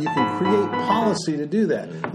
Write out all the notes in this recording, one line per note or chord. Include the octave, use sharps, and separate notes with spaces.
A5
G#2 B5
G#2 B5
B3 B5
B5
A5
G#3